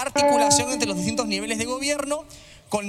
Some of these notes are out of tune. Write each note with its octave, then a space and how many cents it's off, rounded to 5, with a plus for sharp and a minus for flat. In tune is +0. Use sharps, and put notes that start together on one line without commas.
D4 -40
D4 -5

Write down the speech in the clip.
articulación entre los distintos niveles de gobierno, con